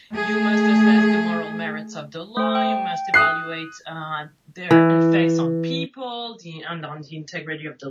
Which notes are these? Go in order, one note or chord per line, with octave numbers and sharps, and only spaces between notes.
A3 G#4
A3 C5
G5
D#6 F#6 C7
E3